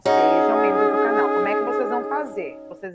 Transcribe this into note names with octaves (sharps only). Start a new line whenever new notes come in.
C#4 D#4 F#4 G#4